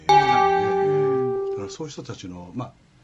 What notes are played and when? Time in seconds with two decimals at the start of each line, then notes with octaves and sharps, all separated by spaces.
0.09 G4 G#5